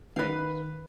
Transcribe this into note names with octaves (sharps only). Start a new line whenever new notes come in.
D#3 B4 F5 F#6